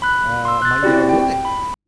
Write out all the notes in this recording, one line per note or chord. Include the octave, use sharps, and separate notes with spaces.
B5 F#6
C6 E6
F#6 A6
C4 E4 F#4 G4 D5
G5
B5